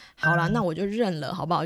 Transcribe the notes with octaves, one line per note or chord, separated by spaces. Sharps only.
D#3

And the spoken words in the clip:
好啦，那我就认了，好不好？